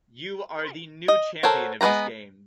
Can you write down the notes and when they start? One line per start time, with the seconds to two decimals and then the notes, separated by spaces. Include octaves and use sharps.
1.08 D#5
1.43 A4 A#4 C5 C#5 F#5
1.81 G#3 B3 B4 C5 A#5